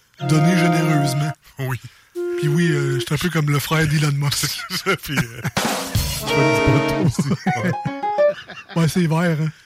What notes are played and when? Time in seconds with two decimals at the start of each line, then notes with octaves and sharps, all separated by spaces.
0.21 F3 D#4 F5
2.15 F4
6.22 C#3 A3 D#4 A#4 E5
7.47 F#5
7.59 C5
7.73 G#5
7.87 C#4
8.03 G#4
8.18 D5